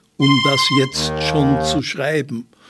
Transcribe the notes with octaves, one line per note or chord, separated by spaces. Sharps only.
C6
D#2